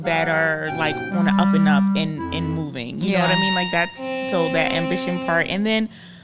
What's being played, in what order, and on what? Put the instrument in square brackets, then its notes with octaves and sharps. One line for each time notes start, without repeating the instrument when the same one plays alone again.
[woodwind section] D2 F#3 G4 F5 F#5
D#2 G#2 B2 C#4 G5
G3
F2 E4
[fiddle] A#5
C4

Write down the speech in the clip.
that are like on the up and up and and moving you know what i mean like that's so that ambition part and then